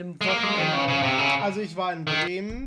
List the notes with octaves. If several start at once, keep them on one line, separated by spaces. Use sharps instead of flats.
G#3
A#3
G#3
D#3
C#3
C#3
C3
C#3
D#3